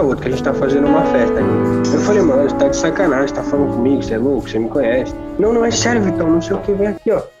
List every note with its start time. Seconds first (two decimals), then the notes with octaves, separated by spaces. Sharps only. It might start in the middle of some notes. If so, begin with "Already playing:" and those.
Already playing: E2 D3 G3
0.32 B3
0.50 A3
0.68 B3
0.86 C#4
1.04 B3
1.21 A3
1.39 A2 E3 G3 B3
2.47 C#4
2.66 C#4
2.83 D4
3.00 D4
3.46 D4
3.55 A2 G3 C#4
4.80 C#4
4.99 D4
5.60 D4
5.69 A2 E4
5.74 F#3
5.88 F#4
6.06 E4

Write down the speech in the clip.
outro, que a gente tá fazendo uma festa aqui. Eu falei, mano, você tá de sacanagem, tá falando comigo, você é louco, você me conhece. Não, não é sério, Vitão, não sei o que, vem aqui, ó.